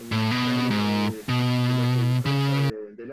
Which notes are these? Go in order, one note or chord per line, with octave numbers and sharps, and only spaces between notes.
A2
B2
G#2
B2
C#3